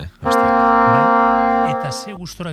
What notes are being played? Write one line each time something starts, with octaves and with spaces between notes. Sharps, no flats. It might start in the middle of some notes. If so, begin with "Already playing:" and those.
A#3 C4